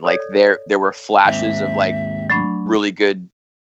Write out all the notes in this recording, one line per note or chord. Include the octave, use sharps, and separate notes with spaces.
A4 C#5 D5
D#2 G#2 C4 E5
F#3 A3 D4 D5 B5 C#6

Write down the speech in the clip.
Like there there were flashes of like really good